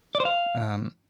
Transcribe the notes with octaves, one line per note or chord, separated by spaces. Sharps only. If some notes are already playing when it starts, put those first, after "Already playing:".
D5
C5
F5